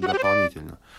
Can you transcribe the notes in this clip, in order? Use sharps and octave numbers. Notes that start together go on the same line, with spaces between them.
F#4
F#5
G4
C5
D5